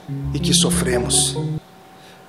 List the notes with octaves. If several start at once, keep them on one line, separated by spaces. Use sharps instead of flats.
C#3
C#2
F3
F3
C#2
C#2 F#4
C#3
F#4
C#3
D#3 A#4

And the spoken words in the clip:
e que sofremos.